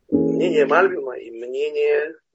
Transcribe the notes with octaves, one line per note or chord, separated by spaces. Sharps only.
E3 A#3 C#4 G#4